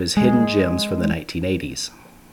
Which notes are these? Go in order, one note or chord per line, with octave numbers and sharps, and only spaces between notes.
G#3